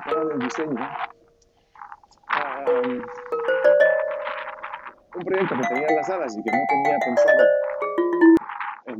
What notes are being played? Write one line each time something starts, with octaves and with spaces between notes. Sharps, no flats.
A#4
B4
A#4
C5
C5 D5
C#5 D#5
F5
F#5
F5 G5
F#5
F5 G5
F#5 G#5
F5 G5
E5 F#5
D5
D#5
C5 D5
G#4
F4
F4
E4